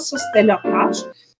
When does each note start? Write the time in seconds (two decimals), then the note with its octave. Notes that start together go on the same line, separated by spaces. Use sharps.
0.15 F5 F#6
0.33 G6 E7
0.64 F#3 G3 A3 A#3 D4 F4
0.97 C5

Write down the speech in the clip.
Ça, c'était leur tâche.